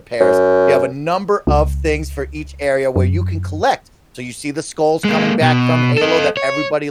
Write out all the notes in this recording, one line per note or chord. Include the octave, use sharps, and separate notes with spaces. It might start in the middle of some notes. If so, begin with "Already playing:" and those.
F#2
C#2
F#2
G#3 A#3
B2
A4 D#5
C#5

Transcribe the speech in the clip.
Paris. You have a number of things for each area where you can collect. So you see the skulls coming back from Halo that everybody